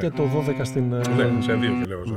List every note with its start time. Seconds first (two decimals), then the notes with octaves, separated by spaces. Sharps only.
0.12 C3
0.99 B2